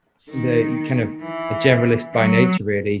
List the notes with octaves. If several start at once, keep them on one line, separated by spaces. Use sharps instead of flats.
D#3
E3
F#3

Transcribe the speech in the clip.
the kind of a generalist by nature, really.